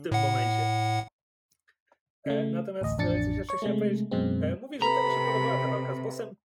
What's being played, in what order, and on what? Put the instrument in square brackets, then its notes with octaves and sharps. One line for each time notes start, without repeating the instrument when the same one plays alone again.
[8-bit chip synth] A2 F#5
[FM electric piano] C#3 A3
A1 D2 D#5
A1 F2 D4 A6 C#7
C#5 C#6
C3 G#3 A3
F#2 B2 G#3 C4
[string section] C3 [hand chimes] A4 B4 [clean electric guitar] A#5 [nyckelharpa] B5